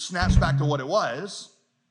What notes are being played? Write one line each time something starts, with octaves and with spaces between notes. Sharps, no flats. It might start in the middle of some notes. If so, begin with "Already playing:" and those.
F#2
D3
B2
C#3